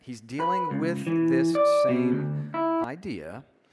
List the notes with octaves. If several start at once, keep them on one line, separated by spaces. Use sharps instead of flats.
B4
C#2
E3
D5
B2
D2
E4